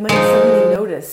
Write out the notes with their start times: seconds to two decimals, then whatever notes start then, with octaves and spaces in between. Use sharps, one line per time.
0.09 G#3
0.12 F3
0.16 D#4